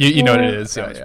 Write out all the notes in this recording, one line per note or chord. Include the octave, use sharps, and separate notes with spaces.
B3